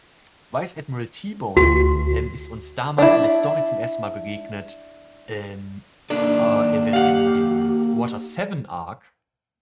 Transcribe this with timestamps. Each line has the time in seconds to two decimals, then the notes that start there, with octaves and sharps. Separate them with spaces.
1.57 D2 F#4
2.98 D4 E4
6.10 A#3 D4 D#4 A4
6.93 G4 F5 F#5